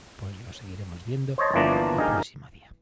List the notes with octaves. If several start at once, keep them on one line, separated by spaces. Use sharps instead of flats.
C5 C#5 D#5 A5
G1 E3 F3 A#3 D4 A#5
D#4 G4 G#4 A#4